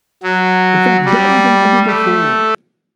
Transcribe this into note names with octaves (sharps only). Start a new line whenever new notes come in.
F#3
G3
A3